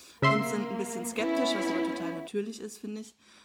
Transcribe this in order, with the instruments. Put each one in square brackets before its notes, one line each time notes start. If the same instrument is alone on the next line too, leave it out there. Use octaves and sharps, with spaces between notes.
[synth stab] C#3 E5 C6 [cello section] A#3
[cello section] B3 C#4 E4